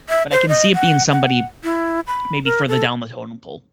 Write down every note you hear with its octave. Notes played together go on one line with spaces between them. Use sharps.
E5
C5
D#5
F#5
F#5
E4
B5
A#4
A4